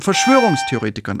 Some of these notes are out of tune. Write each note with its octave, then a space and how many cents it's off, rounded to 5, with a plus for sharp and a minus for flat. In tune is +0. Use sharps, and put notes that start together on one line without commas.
G5 +0 A#5 -45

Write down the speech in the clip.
Verschwörungstheoretikern